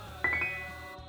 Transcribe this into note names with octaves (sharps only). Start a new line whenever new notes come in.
B6
C#7
D#7